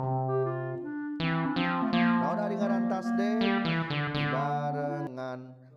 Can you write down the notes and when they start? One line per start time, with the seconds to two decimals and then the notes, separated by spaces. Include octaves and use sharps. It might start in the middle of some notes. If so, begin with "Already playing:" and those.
Already playing: C3
0.08 C4
0.28 G4
0.46 F4
0.82 D4
1.20 E3 C4
1.46 D4
1.56 F3 C4
1.82 A3
1.93 F3 A#3
2.30 A3
2.60 A3
2.66 A#3
3.03 A#3
3.41 G3
3.65 E3
3.90 D3
4.14 D3 C4
4.32 A#3
4.51 A#3
4.69 C4
4.88 E4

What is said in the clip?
mah. Naon ari ngaran tasdik dibarengan